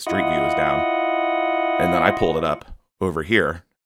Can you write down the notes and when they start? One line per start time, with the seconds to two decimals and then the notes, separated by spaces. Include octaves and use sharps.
0.07 E4 F4 D#5 F#5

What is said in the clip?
Street View was down, and then I pulled it up over here